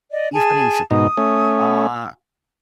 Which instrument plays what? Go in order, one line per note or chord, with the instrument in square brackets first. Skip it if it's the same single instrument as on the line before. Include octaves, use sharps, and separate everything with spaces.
[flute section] D5 D#5
G#4 G#5 A5
[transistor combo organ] G#2 B2 D#4 [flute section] D#6
[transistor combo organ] A3 C#4